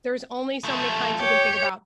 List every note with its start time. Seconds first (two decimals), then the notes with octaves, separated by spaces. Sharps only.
0.64 F3 A3
1.19 G4 C#5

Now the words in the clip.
There's only so many clients you can think about.